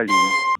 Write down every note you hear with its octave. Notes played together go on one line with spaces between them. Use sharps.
C6